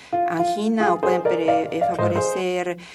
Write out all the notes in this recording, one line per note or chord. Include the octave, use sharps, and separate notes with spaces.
F4
F4
F4 G#4
G#4 C5
A#4 D5
D5 F5
D5 F5
C5 D#5
G#4 C5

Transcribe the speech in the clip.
angina o pueden eh, favorecer